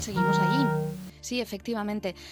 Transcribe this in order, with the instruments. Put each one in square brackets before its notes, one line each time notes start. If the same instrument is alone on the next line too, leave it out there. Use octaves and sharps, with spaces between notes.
[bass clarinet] D#3 [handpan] F#3 [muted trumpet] A#4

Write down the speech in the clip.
¿no? Seguimos allí. Sí, efectivamente.